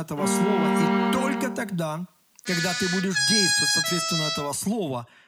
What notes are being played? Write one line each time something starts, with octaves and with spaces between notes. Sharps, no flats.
G3 A#3
B3
G#5
E5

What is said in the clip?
этого слова. И только тогда, когда ты будешь действовать соответственно этого слова,